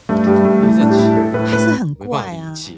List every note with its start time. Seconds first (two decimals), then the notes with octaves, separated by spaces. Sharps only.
0.09 G2 A3
0.27 G2 G3
0.45 G2 A3
0.63 E3 A3
0.80 A2 D4
0.90 G4
0.99 A2 E4
1.17 A2 A4
1.34 A2 B4
1.53 A2 B4